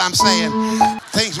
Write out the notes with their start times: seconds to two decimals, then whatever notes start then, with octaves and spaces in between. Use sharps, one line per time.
0.20 A3 B5
0.50 A3
0.81 G#5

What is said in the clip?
I'm saying? Things